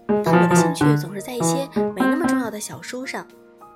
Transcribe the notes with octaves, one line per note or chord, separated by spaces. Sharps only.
G#3
E3
F3
F3
E3
D3
E3
G#3
C4
C4